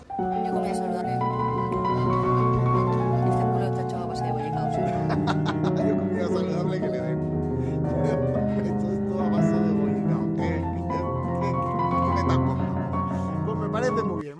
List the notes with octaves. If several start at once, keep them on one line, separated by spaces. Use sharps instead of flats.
G5
F#3 F#5
A3 G5
F#5
F#3 F5
F5
A3 F#5
A3 F5
B2 F#5
A3 B5
C6
A3 B5
C6
F#3 B5
F#3 C6
B2 B5
C6
F#3 C#6
B2 C#6
C6
A3 C#6
B2
C#6
F#3 C6
A3 A5
G#5
B2 F5
F#3 F#5
F5
A3 F#5
F5
A3
B2 F#5
A3 F5
B2 F#5
G#5
A3 G5
D#3 G#5
F#5
A3 F5
F#3 E5
F5
D#3
G2
D#3
D#3
F#3
G2 E5
G2
A3
F#3
D#3
F#3
F#3 D#5
D#3
E2
E2
C3
D#3
E2 D5
C5
C#5
E2
C#5
C3 D5
G#2 D#5
G3
G#2
G3
G3
G#2
E3 E5
G#2
G3
G#2
E3
E3
F2 A5
A#5
F3
A5
F3
F2 B5
C3 C#6
C6
F3 A#5
C3 B5
F3 C#6
C6
F3 B5
F2 C#6
C6
F2 B5
C3 C6
F#2
F#2
F#2
F#2 C#6
F#2
D#3
D#3
G#3
G#3
C#6
F#2 C6